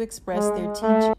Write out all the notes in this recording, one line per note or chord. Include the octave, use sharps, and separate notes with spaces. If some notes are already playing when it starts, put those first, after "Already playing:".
G#3
A3